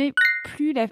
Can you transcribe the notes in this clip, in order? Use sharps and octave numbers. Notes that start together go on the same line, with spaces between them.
F#6 A#6 C7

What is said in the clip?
plus la...